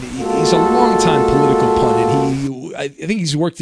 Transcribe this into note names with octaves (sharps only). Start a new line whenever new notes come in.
G#3 A#3 F4 F#4 A4